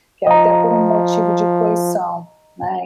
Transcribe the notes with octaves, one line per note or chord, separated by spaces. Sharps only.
F3 D#5 A#5